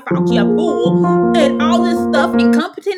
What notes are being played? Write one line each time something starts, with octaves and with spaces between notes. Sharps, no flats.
F3
A#3
G#4
F4
F3
F4
A#3
C5
A#3
F4
A#3
C5
A#3